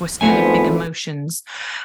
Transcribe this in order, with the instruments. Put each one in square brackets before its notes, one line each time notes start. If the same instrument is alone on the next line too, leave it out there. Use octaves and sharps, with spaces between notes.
[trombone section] G#1 F3 [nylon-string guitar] A3 E4 B4 [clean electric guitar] B3 G#5